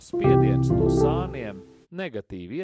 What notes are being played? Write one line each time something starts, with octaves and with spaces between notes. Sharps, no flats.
F4
C2 C3 E3 G4
C2 C3 E3 F4
A4
G4
G4
A4